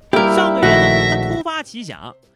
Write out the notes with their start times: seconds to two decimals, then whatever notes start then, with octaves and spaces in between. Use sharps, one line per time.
0.13 G3 A#3 E4 G4 A#4
0.63 A#1 D#3 A3 F#4 E5 A#6